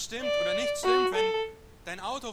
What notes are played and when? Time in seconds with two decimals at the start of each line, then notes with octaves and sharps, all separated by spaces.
0.22 D5
0.84 F#4
1.15 A4